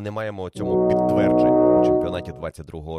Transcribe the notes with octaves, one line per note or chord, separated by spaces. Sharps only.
B1 B2 F#3 D#4 F#4